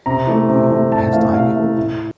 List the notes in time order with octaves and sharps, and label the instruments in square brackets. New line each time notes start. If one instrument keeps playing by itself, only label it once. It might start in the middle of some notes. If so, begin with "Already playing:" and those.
[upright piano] C3 A#5
E3 A3
C3
E3 A3
C3 A5
E3 A3 F5
C3 F5
E3 A3
A2